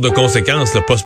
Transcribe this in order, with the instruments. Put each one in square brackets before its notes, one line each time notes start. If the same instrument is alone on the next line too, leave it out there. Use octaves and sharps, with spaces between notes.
[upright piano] G4 [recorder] A#4
[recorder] A4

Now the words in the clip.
de conséquences de pas se